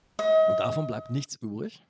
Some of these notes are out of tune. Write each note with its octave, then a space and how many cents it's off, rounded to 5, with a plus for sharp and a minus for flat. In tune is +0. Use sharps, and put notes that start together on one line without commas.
D#5 +35